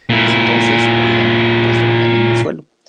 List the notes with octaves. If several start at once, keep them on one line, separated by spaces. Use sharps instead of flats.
A#2 E4